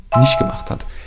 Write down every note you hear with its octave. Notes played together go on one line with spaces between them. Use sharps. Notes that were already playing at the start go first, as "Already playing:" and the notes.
E5 G#5 C6 E6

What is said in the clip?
nicht gemacht hat.